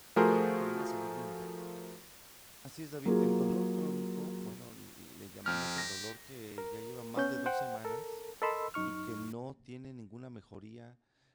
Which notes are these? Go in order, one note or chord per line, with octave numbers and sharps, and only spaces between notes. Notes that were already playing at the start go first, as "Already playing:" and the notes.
F3 A3 F#4 G#4 A#4 C5
F#3 A#3 F4 G#4
F2 G4 F6
A#6
A#4
B3 C#4 G6
C5 F#5 G5
A4 A#4
A4 A#4 D#5 B5 C6 E6
F#2 D#4 C#6 F6